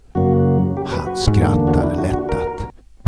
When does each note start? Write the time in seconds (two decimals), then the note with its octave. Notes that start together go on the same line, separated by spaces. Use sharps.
0.15 F#2 C#3 F#3 A#3 F#4
0.77 G4
0.92 B4
1.06 F#4
1.38 E2 D3 A#3 D4
1.67 F#4
1.83 E4
1.98 F#4
2.13 F#4
2.29 A#4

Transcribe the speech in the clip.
Han skrattade lättat.